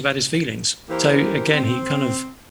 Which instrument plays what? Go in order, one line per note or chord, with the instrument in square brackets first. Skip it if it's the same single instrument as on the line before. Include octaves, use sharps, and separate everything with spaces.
[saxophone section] E3 A#3 G4 A#4 C5
C4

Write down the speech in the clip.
about his feelings. So again, he kind of